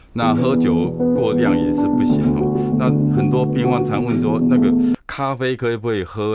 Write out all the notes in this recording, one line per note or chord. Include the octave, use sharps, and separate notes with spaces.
E2
B3
E2
E2
B2
B3
B3
E2
D4
D4
D4
B2
D2
D2
F#4
F#4
D2
D3
D3
F#4
B3
B3
F#4
F#4
B2
E2
E2
B2
A3